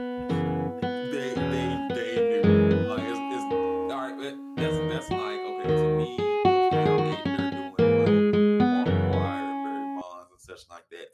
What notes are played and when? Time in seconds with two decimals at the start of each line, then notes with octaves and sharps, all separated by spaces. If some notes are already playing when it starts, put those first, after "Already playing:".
Already playing: B3
0.29 F#2 C#3 E3
0.82 B3
1.36 E2 B2 C#4
1.90 B3
2.16 A#3
2.43 F#2 E3 G#3
2.71 B3
2.97 C#4
3.50 D#2 D#3
4.57 E2 D#3 D#4
5.11 F#4
5.64 D#2 D#3
6.18 G#4
6.45 F#4
6.71 D#2 D#3 F#4
6.85 G#4
6.98 F#4
7.12 D#4
7.25 C#4
7.38 C#4
7.52 C#4
7.79 G#2 E3 A#3
8.06 G#3
8.33 G#3
8.60 B3
8.85 F#2 C#3 E3 B3
9.13 C#4